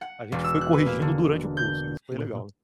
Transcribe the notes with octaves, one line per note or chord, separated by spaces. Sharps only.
F#5
E1
E6
F#6
B4
A#3
D3
G6